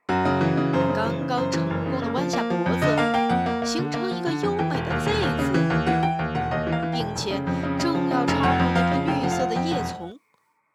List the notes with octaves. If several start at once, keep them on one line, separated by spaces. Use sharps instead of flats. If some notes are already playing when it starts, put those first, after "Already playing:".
F#2 F#4
C#3
E3
C#3
F#2 C5
C#3
E3
C#3
F#2 C5
E3
F#1
C#3
A#3
F3
A#3
F3
F2
D3 D#5
A#3 F5
A#3 G5
F2 F#5
A#3
A#3
D3
A#3
F3
D3
F2
E3 G5
E1
D#2
E1
D#2
C#3
E3
D#2
E3 F#5
E3 G5
D#2
E1 F#5
D#2 D#5
E3
F5
E3
G5
E1
F1
C#3
F2
C#3
C#3
F3
C#3
F1
F2 F#5
F2
F3 F5
C#3
F1 G5
F3 F#5
F5
F3 F#5
F2 G5
E1 F#5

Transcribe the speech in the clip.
他刚刚成功地弯下脖子，形成一个优美的 Z 字。并且正要插入那片绿色的叶丛，